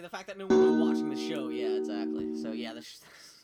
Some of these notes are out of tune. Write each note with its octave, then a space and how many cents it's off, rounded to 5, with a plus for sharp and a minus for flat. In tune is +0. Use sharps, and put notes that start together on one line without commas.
A#3 -5 D#4 +0 F#4 +40